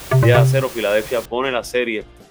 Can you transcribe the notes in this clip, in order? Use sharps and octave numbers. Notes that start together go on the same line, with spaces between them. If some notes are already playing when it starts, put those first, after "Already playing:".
C3
A#2
C3